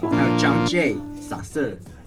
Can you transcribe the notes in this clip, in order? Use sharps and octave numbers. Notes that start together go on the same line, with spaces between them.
E4
A#2 F3 A#3 D4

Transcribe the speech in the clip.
哦，还有 John J. 傻色，